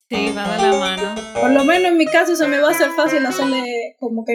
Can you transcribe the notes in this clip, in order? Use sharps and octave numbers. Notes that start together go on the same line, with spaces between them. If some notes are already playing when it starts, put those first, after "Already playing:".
F#2
A4
F3
G4
C#4
D6
D#4
A3
A#2
C#5
C#5
D#5
C4
E4
C4
F#4
B4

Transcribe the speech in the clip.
Sí, va de la mano. Por lo menos en mi caso se me va a hacer fácil hacerle como que